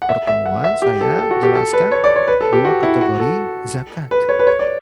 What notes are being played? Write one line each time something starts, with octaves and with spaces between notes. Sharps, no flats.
F#5
E5
E5
F#5
E5
G4
A4
A4
F#4
G4
A4
B4
C#5
D5
C#5
B4
A4
G4
F#4
E4
F#4
A4
B4
C#5
B4
C#5
D5